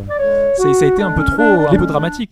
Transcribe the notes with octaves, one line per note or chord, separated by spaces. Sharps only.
D5
D3 G#3 C#5
F#4
D3 G#3 D4
C#4
D4
D4
D4
D3 G#3 C#4
D4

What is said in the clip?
ouais. C'est, ça a été un peu trop, un Les- peu dramatique.